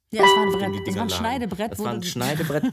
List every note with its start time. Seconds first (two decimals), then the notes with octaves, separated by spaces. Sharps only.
0.19 G4 B5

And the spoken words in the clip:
Ja, es war ein Brett. die Es war ein. Schneidebrett. Das war ein Schneidebrett.